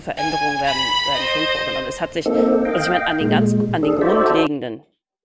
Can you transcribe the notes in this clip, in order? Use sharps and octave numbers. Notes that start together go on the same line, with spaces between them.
G#5
B5 B6
C5 D#5
A#3 C4 D#4 A4
D#5 F5 G5
A#2 G#3
D4 G#4 A4
D#4 F#4 A4 C5 D5 E5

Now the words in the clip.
Veränderungen werden, werden schon vorgenommen. Es hat sich, also ich meine, an den ganz, an den grundlegenden